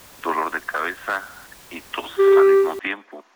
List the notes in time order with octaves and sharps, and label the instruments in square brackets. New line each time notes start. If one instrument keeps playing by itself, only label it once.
[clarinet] G4